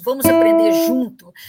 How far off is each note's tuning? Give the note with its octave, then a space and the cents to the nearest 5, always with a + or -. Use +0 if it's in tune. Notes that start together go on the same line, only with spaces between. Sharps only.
E4 +5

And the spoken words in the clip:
Vamos aprender junto,